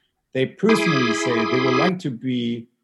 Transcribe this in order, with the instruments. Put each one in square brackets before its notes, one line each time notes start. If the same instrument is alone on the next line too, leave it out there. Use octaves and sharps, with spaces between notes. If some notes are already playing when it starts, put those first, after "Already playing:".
[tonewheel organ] E4 G#4 B5 C6 D6 D#6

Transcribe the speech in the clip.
they personally say they would like to be